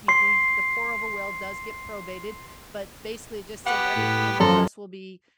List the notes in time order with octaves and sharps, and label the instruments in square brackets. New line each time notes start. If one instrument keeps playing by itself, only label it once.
[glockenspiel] C6 C7
[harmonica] B3 G4 [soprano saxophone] F#5
[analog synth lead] A2
[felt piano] F#2 [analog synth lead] F3 [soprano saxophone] A4 [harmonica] A#4 C6